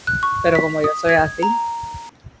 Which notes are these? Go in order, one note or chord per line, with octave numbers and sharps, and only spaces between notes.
F#6
C#6
B6
D#6
G#6
A#5